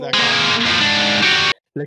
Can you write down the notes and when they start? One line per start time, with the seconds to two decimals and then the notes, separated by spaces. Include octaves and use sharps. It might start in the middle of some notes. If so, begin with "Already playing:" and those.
0.14 G#3 A#3
0.66 D#2 F3
0.80 G#2 D4
1.23 G3 F#4